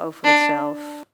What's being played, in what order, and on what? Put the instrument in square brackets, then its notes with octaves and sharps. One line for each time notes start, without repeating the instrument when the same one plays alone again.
[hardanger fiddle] D4